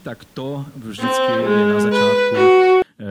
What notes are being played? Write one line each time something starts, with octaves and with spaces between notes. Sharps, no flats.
C4
G#3
B4
F#4